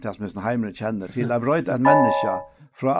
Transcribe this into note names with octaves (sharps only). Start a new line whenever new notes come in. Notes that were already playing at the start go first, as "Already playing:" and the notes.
C#5 D#5 G#5 A5 B5 A6